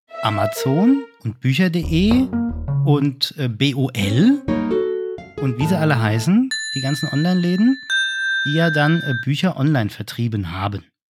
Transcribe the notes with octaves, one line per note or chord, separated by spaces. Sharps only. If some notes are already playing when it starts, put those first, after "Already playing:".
E5
A#4
D#1
F#2
A#3
D#1
C#3
C4 C#4
G3 A#3 D#4 A#4 C#5
F#4 A4
F5
G#4
A2 D#3 A5
A6
G6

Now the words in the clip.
Amazon und Bücher.de und BOL und wie sie alle heißen, die ganzen Online-Läden, die ja dann äh, Bücher online vertrieben haben.